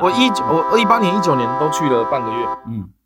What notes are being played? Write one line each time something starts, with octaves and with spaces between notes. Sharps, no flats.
C4 E4 G4